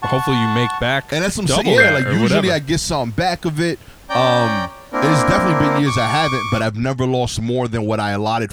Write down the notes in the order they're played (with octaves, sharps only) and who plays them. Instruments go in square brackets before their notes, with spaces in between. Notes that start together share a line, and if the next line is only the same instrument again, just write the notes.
[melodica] F#5 A5 C#6
[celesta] G6 C7
[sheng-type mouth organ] C#4 D5 G5 A#5 G6
A#3 C4 D4 E4 A#4
C#6 D6